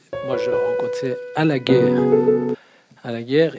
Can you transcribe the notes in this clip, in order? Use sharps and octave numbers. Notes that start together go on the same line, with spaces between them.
C#5
B4
B4
C#3 F#3 B3 B4
G#4
A4
A4